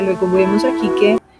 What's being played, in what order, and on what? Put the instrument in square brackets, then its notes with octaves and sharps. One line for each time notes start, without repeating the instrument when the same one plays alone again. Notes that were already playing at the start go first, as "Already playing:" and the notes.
Already playing: [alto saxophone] A3
[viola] E4
[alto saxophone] B3 [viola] F#4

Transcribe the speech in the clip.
Luego vemos aquí que,